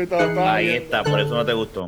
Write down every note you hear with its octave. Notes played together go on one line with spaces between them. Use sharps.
E3 D#4 G#4 F#6 C7 C#7
D3 A4 F#6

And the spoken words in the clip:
y todo. Estaba Ahí está, por eso no te gustó.